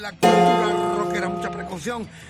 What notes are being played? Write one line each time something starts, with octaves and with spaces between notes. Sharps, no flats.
F3 G#4 F5